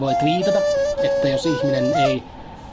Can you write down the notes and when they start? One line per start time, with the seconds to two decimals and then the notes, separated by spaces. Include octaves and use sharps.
0.06 F5
0.40 D5
0.74 C#5
0.85 D5
0.96 C#5
1.43 B4
1.60 C#5
1.78 D5
1.94 F5
2.05 D5